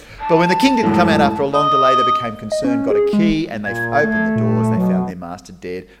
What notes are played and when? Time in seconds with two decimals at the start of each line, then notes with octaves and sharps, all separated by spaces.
0.19 A5
0.83 F#2 A2 G#3
1.54 D#5
2.52 D#5
2.65 C#4
2.90 G#4
3.13 G#3
3.65 A#2 G#6
4.02 A3
4.35 A#2
4.77 B2 F#3